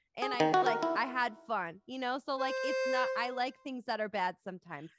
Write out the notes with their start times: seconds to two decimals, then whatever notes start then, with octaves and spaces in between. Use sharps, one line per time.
0.22 G#4
0.40 D#3
0.54 F#4
0.66 A#4
0.83 E4
2.39 C5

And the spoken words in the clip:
And I like I had fun, you know. So like it's not I like things that are bad sometimes.